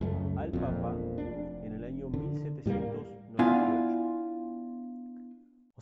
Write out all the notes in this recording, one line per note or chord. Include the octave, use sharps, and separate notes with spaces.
C#2 F#2 G3 A3
E1 A#1 F2
F1 D4
D3
A2 G3 A3 A#3
B3 D4 E4 F4 F5 G#5